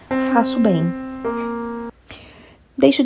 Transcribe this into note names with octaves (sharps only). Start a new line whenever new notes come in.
C4
A#3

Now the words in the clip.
faço bem. Deixo